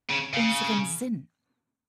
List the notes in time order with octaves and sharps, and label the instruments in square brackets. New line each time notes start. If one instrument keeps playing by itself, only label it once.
[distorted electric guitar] C#3
C#3